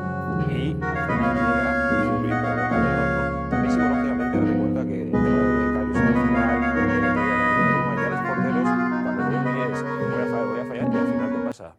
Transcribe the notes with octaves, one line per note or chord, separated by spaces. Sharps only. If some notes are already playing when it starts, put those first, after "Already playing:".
Already playing: F#2 C#3 F3 G#3 C#4 F#4
D#2 C#3 F3 G#3
F#4 A#4
C#5 F5
C#2 B2 A#3 B4 D#5
C#5 F5
C#5 F5
A#2 G#3 B3 D#4
D#5 F#5
C#5 F5
D#5 F#5
C#2 C#3 F3 A#3 C#5 F5
B2 G#3 B3 D#5 F#5
C#5 F5
D#5 F#5
C#5 F5
D#5 F#5
G#2 F3 B3 D#4
C#2 B2 G#3 B4 D#5
C#2 B2 A#3 A#4 C#5
B4 D#5
C#5 F5
D#5 F#5
C#5 F5
G#2 F3 B3 D#4 A#4 C#5
A#4 C#5
C#5 F5
B4 D#5
C#3 F#3 A#3
A#4 C#5
F#4
F4
B2 F#3 B3 F4
F#4
F4 G#4
F4
D#4
D#4
C#3 G#3 B3 F#4
F#4
B4 D#5
B4 D#5
A#4 C#5
A#4 C#5
B2 G#3 B3 A#4 C#5
B2 A#3 C#4
A#4 C#5
C#5
B4
A#4